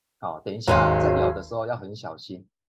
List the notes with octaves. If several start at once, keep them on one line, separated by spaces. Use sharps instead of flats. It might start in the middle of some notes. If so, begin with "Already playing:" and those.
G#1 D#2 F#3 G#3 C#4 C6